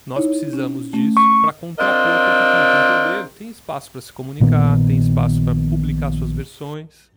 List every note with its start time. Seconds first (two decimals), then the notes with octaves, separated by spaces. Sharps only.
0.16 D#4 E4 C#5
0.53 C#4
0.93 A3 C#4
1.17 C#6
1.79 C4 D4 F4 A#4 D#5
4.40 A#1 A#2 D#3 B3